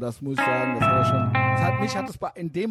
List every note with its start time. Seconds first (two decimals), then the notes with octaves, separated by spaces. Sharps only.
0.38 C#4 D#4 C5
0.81 F2 G#2 B2 E5
1.35 C4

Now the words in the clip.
das muss ich sagen, das hat er schon, das hat, mich hat es in dem